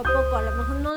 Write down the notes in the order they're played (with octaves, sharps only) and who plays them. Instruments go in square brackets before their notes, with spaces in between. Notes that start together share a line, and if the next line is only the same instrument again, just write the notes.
[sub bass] C#2 [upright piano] C5 D#6 G6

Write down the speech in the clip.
a poco. A lo mejor no